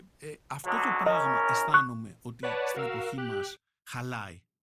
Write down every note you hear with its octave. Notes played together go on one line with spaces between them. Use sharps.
C#2 D3 F#3
G#1 C#4 A#4 D#5
C#6 F#6
B4 C#5 D5 F#5 A5
F#4 A#4 F5 E6
G4 F#6